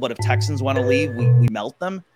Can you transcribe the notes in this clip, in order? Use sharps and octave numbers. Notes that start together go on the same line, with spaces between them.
G#2
B4
B2